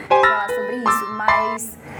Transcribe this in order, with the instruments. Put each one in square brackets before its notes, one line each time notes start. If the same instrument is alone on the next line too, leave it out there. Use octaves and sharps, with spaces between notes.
[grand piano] G4 C5 G#5
B5 E6 F6 A6 A#6
B4
C6 D6 E6 A6
E5 B5 C6 D6 A6 C7